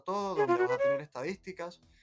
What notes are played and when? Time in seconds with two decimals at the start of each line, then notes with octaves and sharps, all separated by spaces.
0.37 G#4
0.48 F4
0.58 F#4
0.68 B4
0.79 C#5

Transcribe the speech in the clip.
todo, donde vas a tener estadísticas,